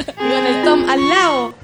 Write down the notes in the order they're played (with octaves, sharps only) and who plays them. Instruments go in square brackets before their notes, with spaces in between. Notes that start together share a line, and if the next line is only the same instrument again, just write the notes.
[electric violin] C4 G#4
[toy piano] F4
[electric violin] C#6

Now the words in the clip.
Y con el Tom al lado.